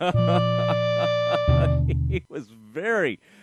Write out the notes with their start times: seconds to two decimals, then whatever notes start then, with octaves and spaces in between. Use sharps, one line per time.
0.14 A#2 F3 D5
1.48 D#2 B2 D3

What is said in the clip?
he was very